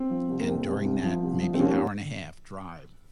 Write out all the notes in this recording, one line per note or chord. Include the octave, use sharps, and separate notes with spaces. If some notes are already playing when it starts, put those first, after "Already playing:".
Already playing: C4
F3
C2
A#3
C2 C4
C2
C2
F3
C2
F3
C4
D#2 C#4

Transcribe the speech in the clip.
And during that maybe hour and a half drive,